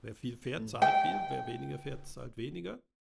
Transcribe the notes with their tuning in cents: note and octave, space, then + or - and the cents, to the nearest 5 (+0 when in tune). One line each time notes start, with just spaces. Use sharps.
G5 -20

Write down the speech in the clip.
Wer viel fährt, mhm. zahlt viel. Wer weniger fährt, zahlt weniger.